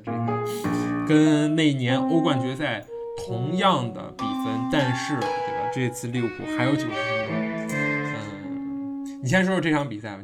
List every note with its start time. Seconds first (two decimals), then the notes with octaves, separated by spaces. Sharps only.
0.07 A#2
0.28 G#4
0.64 A#1
1.26 E5
1.88 C4
2.89 A#4
3.28 F#3
4.19 C4 D6
4.79 C#4 G4 A5
5.22 E4 A#4 B4 G#5
6.14 F#4
6.43 D#4
6.91 G4 C#5
7.27 E3 A3
7.69 D3 C5
8.43 C#4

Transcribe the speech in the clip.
这个跟那年欧冠决赛。同样的比分，但是对吧？这次利物浦还有九十分钟。嗯，你先说说这场比赛吧。